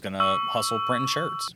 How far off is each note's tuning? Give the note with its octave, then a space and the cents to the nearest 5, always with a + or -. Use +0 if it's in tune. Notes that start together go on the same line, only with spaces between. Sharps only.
C#6 +20 E6 +10